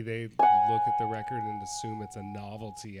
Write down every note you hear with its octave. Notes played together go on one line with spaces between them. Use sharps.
F#5 G#5